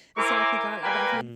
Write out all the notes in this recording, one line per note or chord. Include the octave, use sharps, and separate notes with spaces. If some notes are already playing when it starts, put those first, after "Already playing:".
E4 A#4 C5 G#5 D6
G3 A#3 A#4 B4 G5 G#5